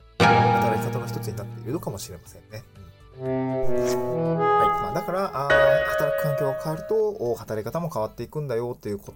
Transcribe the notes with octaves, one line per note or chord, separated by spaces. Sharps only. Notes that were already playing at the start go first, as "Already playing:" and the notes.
A#2 G3 A#4 G#5
C3
B2
E3
G#4
C#5 D#5 F#6 A#6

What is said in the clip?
働き方の一つになっているのかもしれませんね。うん、はい。まあ、だから、あ働く環境が変わると、働き方も変わっていくんだよっていう